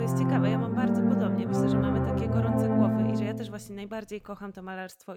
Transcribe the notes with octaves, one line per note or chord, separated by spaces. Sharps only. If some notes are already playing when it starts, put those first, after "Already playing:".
Already playing: C3 F3 C4
A2 G3 A#3
E2 C3 G3 C4
A#2 A3 C4